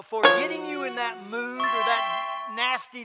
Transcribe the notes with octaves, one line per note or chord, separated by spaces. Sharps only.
F3 F#4 C#5
E5 G5 C6 C#6 A6